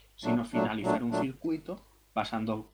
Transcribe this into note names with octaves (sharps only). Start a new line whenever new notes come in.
A#2 F#3 A3 D4
A#2 F#3 A3 D4
A#2 F#3 A3 D4
A#2 F#3 A3 D4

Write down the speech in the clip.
sino finalizar un circuito pasando